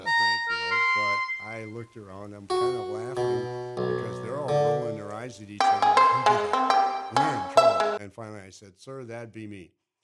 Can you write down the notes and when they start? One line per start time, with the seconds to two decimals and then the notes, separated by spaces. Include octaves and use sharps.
0.06 A#5
0.49 A#4
0.72 C6
2.50 F#4
3.17 B2
3.77 B1
4.49 D3
5.60 G4
5.82 G#4
5.97 C5
6.26 G#3
6.53 C4
6.70 G4
7.16 C#4
7.57 E5
7.80 G#3